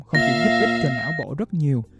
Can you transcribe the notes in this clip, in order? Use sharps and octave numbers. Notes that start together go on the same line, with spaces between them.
A#2 E5 F5 A#6